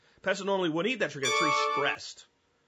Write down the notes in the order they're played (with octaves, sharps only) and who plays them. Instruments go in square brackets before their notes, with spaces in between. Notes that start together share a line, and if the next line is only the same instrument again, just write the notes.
[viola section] D4 A4 D5 [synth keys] C#6 D6